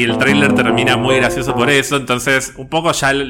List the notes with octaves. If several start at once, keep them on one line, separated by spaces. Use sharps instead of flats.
A2 B3
G#2 G#3
B3
A2 F4
F4
C5
F4
B2 F#4
A#2